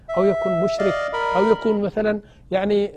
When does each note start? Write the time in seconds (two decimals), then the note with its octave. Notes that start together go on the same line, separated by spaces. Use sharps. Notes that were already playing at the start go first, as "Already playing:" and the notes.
0.09 E5
0.79 D5 D#5 F5
1.13 A#4 B5